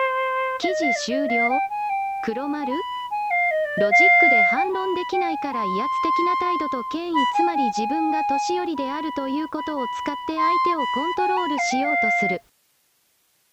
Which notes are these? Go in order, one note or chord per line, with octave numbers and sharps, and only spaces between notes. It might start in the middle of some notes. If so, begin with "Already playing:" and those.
Already playing: C5
F5
D#5
F5
D5
D#5
F5
G5
G#5
G5
G#5
G#5
B5
G#5
F5
D#5
D5
D#5
F5
G5
G#5
B5
G5
G#5
C6
B5
G#5
G#5
G#5
B5
B5
B5
C6
B5
G#5
B5
F5
G5
F5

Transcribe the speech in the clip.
記事終了黒丸ロジックで反論できないから威圧的な態度と権威つまり自分が年寄りであるということを使って相手をコントロールしようとする。